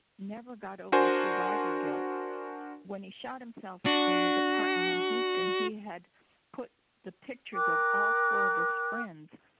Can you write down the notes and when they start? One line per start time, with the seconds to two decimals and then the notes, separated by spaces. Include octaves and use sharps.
0.92 D4 F#4 A#4 C5 G#5
3.86 D4 F#4
7.54 A#4 G5 D6 F#6